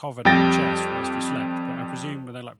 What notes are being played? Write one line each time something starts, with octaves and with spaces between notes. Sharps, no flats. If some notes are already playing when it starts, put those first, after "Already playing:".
F2 G3 G5 A6 A#6